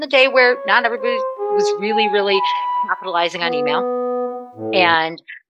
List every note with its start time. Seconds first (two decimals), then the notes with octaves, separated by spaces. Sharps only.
0.16 C#5
0.99 C5
1.39 G#4
1.85 G#5
2.34 B5
3.41 B3
4.55 A2